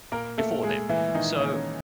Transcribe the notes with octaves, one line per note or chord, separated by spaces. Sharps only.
A#2 A#3 A#4
A#2 A3 A4
A#2 G#3 G#4
A#2 E3 E4
A#2 D#3 D#4
A#2 C#4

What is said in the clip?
before then. So,